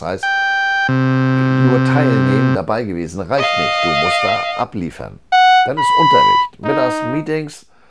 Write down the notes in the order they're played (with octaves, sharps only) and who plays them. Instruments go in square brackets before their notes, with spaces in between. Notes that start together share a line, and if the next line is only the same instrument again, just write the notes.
[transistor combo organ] G5
C3
[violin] D#5 F5
[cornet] F#5
B5
D#4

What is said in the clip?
heißt, nur teilnehmen, dabei gewesen reicht nicht. Du musst da abliefern. Dann ist Unterricht. Mittags Meetings,